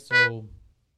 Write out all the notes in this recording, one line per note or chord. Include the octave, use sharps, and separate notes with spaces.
B4